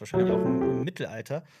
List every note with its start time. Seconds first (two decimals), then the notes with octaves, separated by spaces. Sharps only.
0.14 F#3
0.29 A3
0.46 C4
0.61 G4